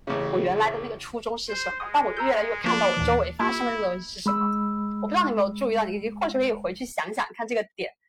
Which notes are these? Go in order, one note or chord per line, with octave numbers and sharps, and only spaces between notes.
A1 C#3
C5
G#3 D#6
A#5 E6 G6
F3 A#3 D4 F4
D#2 A#2 E3
A#3 E4 F4 G4
G#3 B5 E6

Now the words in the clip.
我原来的那个初衷是什么，但我越来越看到我周围发生的那个东西是什么。我不知道你有没有注意到，你或许可以回去想想看，这个点